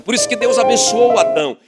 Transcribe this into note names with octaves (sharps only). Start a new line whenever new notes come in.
D5
C5
G5
F5
E5